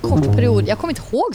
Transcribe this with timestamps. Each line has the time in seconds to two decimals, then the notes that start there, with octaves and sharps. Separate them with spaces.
0.04 A#2
0.10 F#2
0.16 D#3
0.22 C#3
0.28 G#2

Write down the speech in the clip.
kort period. Jag kommer inte ihåg